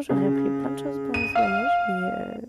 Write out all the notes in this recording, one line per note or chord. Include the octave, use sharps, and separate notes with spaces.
C#3
D#7
F5